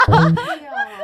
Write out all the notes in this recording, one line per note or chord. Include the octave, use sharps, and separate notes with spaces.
G#2
D#3
E3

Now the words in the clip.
对呀，